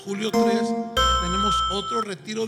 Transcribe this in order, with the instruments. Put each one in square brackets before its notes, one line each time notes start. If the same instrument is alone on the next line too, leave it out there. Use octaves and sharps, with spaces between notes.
[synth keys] A3 [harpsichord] A#3 C6
[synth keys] B1 [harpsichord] C5 [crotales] E6 G7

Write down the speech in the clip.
julio 3, tenemos otro retiro